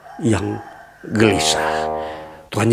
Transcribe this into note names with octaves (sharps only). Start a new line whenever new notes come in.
D#2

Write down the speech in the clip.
yang gelisah. Tuhan